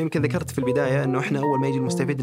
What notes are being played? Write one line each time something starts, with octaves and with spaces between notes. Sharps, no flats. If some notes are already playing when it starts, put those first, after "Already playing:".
B2
E2
B4
C#3
F#4
G#3
A#5
A#4
F3